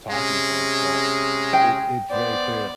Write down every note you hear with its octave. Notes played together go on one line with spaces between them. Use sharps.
C3 G#3 C#4 G#4
G5
B3 C5 D5